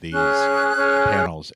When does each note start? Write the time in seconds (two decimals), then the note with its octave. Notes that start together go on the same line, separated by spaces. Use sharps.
0.11 C#4 G#4 C#5 F#6
0.75 C#4 G#4 C#5